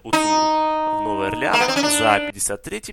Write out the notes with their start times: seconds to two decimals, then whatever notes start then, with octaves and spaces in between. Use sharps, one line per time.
0.13 D#4
1.53 A#3
1.60 B3
1.68 C4
1.76 C#4
1.83 D4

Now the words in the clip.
Утуру в Новый Орлеан за 53-й